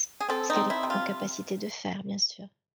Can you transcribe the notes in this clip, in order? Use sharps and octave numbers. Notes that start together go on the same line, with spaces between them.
G#4
C4 A4
D#4
C4
E4
C3
F4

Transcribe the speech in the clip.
ce qu'elle est en capacité de faire, bien sûr.